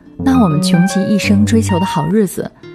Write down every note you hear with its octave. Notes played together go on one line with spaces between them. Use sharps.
F2
D#6
F#3
G5
C#5
G2
A#5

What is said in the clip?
那我们穷极一生追求的好日子，